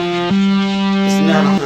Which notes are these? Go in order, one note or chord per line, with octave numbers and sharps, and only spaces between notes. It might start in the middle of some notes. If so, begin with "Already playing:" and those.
Already playing: F3
G3